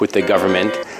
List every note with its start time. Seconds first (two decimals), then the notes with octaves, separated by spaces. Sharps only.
0.18 D#4 G4 B4 C5 D#5 C#7
0.34 B3 C5 C#5
0.48 B5 D6 G6 A#6 C7 C#7
0.68 F4 C5 D5